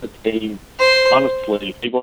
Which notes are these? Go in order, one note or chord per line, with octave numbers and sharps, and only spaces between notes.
C5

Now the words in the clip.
a team. Honestly, people